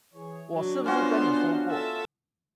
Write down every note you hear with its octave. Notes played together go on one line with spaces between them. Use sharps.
E3 G#4 C#5
F#3 D4
B3 C#4 F4 F#4 C5
A4 E5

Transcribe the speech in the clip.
我是不是跟你说过